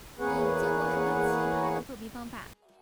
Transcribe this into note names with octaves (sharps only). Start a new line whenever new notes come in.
E2 A#3 G#4 B4 C#5 F#5